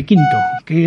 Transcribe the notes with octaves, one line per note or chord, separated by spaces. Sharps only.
F#5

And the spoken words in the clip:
V, que